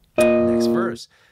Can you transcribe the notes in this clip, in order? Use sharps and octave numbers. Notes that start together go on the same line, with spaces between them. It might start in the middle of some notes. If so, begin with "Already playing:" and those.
A#2 D#5